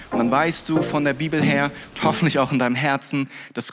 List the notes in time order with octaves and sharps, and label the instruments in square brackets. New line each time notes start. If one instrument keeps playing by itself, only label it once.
[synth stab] D#3 G#3 C4 F4
C3 F3 A#3 D4 F4
A#2 F#3 A3 C#4
A2 F#3 A3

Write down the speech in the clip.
Und dann weißt du von der Bibel her und hoffentlich auch in deinem Herzen, dass